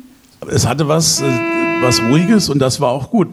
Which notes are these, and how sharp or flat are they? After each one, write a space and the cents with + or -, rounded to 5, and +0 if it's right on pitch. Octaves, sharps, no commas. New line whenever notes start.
E4 +25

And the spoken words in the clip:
es hatte was, äh, was Ruhiges und das war auch gut.